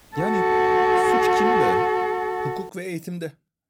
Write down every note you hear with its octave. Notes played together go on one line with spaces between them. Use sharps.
F#4 A4